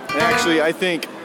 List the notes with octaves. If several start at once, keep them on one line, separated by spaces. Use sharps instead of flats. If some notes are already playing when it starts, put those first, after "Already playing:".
G4
A#3
B3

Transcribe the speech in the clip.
And actually, I think